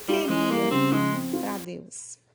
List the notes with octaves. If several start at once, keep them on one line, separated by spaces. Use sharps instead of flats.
G3 F4
G3
E3 G#3
G3 A#3
C#3 C4
F3 G#3
C4
F4